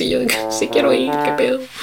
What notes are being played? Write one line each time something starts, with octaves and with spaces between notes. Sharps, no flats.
A2
A#2
D3